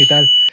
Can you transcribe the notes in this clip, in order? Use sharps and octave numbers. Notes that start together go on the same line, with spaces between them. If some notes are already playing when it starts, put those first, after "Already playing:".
Already playing: F#7